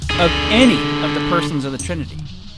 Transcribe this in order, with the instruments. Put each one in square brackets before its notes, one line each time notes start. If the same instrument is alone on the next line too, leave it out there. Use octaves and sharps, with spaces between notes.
[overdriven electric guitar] D3 G#4